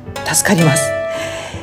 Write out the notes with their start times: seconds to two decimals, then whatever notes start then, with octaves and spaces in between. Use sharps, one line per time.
0.16 C#4
0.58 D5 E5